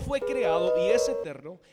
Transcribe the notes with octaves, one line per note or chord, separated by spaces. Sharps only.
G#4 B4
B4 D#5
B4 D#5
A#4 C#5